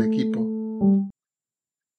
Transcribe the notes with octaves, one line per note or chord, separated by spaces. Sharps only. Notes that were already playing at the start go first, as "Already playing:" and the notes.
Already playing: A3
G3